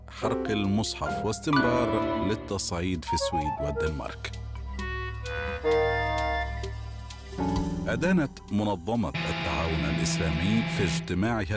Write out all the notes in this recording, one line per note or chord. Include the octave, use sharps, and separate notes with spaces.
C4 F#4 G4 A4
F4
E1 G3 F5 F6
D#2 A#2 D4 E4 B5 D6 F#6
A#5
C#5
G#5
A5
E5
A#4
F#4
D#2 B4
D#3 F5 A6
E2 F#3 C#4 D4 A4 G#5
F#3
E3 F3